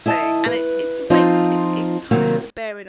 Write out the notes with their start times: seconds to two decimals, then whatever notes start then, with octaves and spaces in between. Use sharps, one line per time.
0.06 E4 D#5 A5
0.46 B4
1.10 F3 C4 D#4 F4
2.11 C3 D#3 F#3 A#3